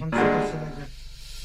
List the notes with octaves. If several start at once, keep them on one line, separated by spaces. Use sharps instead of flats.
G2 A#2 D3 G#3